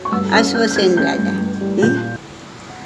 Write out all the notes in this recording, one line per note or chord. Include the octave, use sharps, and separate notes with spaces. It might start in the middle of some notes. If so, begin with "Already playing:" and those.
C#6
G2 E6
C#4 F6
C#4 G6
G6
G3 G#6
C#4 G6
G2
G2
G3
A#2 G6